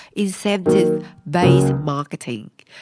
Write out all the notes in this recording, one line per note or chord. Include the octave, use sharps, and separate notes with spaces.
D#3 F#3 A#3
C#2 C#3 F#3 A#3 C#4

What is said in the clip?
incentive based marketing.